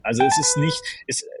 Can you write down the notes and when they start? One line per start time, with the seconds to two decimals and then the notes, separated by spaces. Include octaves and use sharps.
0.20 G5
0.32 A5
0.43 B4